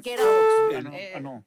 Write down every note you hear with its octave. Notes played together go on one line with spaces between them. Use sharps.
A4